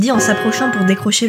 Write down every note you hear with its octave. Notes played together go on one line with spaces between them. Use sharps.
F#4 G#4 C5